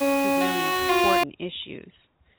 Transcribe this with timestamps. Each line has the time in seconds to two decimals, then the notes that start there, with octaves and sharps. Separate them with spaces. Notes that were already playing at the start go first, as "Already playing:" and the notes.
Already playing: C#4
0.41 F#4
0.89 F4